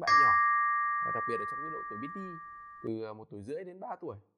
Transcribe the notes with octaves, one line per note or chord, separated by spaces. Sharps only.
D6 G#6 A#6 C7